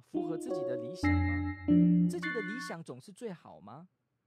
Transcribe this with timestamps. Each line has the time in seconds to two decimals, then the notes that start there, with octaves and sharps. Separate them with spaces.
0.14 D#4 F4
0.49 F#4 C#5
1.03 F2 D4 G#5 E6 A#6 C7
1.68 F3 D4
2.23 C#6 F#6 A6 C7